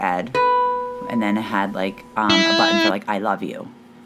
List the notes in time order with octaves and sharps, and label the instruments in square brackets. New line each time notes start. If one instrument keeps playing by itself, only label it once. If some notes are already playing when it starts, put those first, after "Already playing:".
[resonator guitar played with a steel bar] B4
[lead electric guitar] E4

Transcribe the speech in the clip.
Ed, and then it had like um, a button for like I love you.